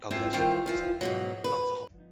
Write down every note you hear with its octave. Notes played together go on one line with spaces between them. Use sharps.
G#2 C4 E4 F4 G5
D#3 E3 G3 C4 F4 C5
E3 F3 F4
G#2 B2 F#3
B4